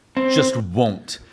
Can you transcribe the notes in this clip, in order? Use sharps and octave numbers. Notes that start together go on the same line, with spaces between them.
C4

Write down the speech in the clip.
just won't.